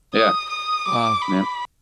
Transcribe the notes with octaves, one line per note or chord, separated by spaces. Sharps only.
D#6
D#6
D6
B5